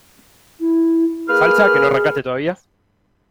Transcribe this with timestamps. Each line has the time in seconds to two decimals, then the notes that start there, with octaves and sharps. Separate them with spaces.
0.59 E4
1.28 A#3 G#4 B4 F6